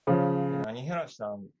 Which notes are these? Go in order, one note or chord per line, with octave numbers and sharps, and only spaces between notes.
C#3 F3